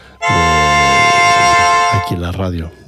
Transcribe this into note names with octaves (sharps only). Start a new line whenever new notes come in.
A4 C5 F5